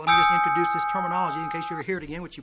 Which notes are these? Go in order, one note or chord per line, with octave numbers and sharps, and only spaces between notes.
G#5 D#6 E6 G6 C#7